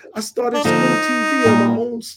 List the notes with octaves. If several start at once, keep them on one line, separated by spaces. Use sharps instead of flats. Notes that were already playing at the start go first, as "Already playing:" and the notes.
D4
D3 F3 A#3 D#4 F4
A#2 G3 A#3 F4 A#4